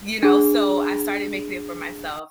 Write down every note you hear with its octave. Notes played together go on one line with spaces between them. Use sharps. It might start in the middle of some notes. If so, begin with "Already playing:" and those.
D4 G#4